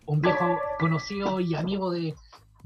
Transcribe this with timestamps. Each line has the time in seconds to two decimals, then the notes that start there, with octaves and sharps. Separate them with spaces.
0.24 C#5 D5 A5 D6 G#6 B6
0.80 B6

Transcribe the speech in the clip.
viejo conocido y amigo de,